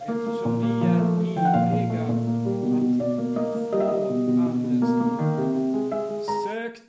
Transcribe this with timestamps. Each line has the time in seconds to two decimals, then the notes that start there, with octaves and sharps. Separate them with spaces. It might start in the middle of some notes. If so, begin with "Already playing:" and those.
Already playing: F5
0.08 A#3
0.27 A#3
0.45 A#2
0.63 A#3
0.81 F3
0.99 A3
1.17 A3
1.36 F3 G5
1.45 F#5
1.54 A#2 F5
1.72 A#2
1.90 A3
2.09 A#2
2.27 A#3
2.45 G3
2.63 B2
2.81 B2
3.00 B2 D5
3.18 A#3
3.36 A#3 D#5
3.55 A#3
3.72 G3 D#5
3.80 E5
3.87 G3 D#5
4.10 B2
4.27 B2
4.46 B2
4.64 B2
4.82 A#3
5.00 A#3
5.19 D#3
5.37 C3
5.55 C3
5.73 G#3
5.92 G#3 E5
6.09 G#3
6.28 G#3 A#5